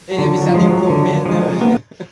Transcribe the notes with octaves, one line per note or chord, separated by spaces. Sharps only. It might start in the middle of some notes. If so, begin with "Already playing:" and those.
F#3
D3 F3
F#3
F3
F3 G#3
F#3
D3
F3 G#3
A#3 B3